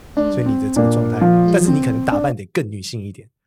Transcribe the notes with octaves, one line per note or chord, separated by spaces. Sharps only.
D4
C4
A#2 A#3 D4
F3 F4
C4
D4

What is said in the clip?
嗯，所以你的整个状态，但是你可能打扮得更女性一点。